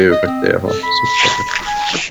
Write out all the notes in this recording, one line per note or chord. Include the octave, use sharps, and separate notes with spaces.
D#5
C4
A4
B5
G#5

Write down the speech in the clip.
är ju faktiskt det jag har suttit